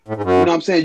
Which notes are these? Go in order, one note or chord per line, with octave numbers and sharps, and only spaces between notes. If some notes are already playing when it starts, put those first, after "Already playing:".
A2
G#2
F#2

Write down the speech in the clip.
you know what I'm saying?